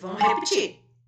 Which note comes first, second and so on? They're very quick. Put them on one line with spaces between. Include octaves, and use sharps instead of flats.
G#5 C6 D6 A#5